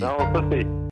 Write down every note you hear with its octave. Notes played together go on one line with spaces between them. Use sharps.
B1 F#2 D3 A#4 F5 A#5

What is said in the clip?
Non, ça c'est.